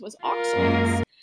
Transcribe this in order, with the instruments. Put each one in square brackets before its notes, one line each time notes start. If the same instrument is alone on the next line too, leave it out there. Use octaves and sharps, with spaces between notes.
[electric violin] F4 A#4
[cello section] F#2 G#3 A#3